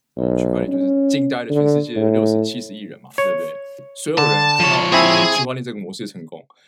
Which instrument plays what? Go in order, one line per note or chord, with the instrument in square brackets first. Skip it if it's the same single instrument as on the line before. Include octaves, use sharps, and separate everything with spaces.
[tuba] B1
C#4
D3
A2
[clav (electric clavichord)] C#5
[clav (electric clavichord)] D3 [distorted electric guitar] A5
[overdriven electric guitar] F3 C#5
[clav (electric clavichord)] C4 E4 [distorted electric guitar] G#4